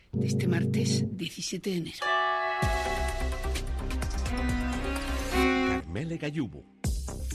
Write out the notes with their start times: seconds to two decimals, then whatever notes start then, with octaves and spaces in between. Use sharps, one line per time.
0.13 G#2 C3 F#3 G#3 A#3
2.02 F#4 D5 E5 G#5
4.28 B3
4.84 C#4
5.32 C4 F#4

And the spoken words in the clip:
de este martes 17 de enero. Carmele Gallubo.